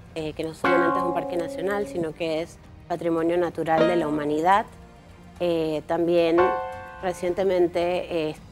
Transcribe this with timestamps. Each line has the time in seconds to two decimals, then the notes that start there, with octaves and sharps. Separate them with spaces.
0.64 C#4 C5 F#5
3.78 A#3 D#5
6.38 C5 F#5 A5 C6 C#6